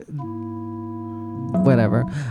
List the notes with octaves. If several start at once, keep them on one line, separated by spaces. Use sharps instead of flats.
G#2 A#3 E4
F#3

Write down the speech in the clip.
whatever.